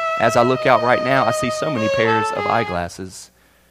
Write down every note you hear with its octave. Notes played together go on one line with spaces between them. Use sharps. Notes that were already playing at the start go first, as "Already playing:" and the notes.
Already playing: E5
D#5
C#5
A4
G#4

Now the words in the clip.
As I look out right now, I see so many pairs of eyeglasses.